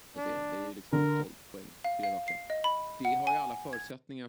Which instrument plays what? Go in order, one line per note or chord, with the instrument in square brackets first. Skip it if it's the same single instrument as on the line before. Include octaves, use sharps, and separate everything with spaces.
[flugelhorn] D4
[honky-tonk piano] D3 [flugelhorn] A#4
[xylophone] F5
F5
C7
D#5
B5
F#5
G#5
G#6